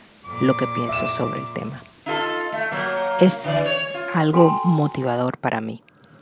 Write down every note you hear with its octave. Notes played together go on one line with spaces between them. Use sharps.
F2 A#2 D6
E5 E7
D#4 F4 A4
A3
F#3 A#3
D3 E3 D5
C#5
F4
F#4 A4 G5 G#5 A#5 C6